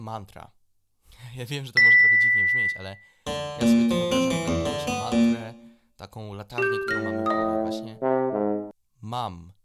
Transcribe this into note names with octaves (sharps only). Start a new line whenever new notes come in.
B6
D3
A#2
F3
C4
E3
E2
D3
B3
A#2
G4 G6
A2 F6 A#6
D#5 D#6
C3
G#2